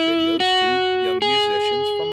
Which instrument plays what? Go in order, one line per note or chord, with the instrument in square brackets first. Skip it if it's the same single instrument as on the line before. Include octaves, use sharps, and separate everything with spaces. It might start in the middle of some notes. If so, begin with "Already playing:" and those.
Already playing: [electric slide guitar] E4
F#4
G#4